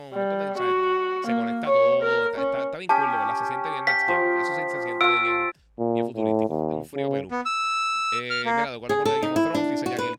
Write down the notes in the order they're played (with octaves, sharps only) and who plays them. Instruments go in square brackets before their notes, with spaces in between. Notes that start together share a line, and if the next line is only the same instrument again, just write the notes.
[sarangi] G3
F#4
A#3
C#5
A#4
C#4
[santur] C#4 G4 [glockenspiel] A5
[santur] F5 G5 [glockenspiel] B6
[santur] F3
[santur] F4 F5 [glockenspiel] E6 D7
[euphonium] A#2
A2
D#2
C#3
[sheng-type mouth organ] B3
E6
F6
A#3
[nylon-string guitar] G#4
A4
D#4
E4
D4
F#4
B4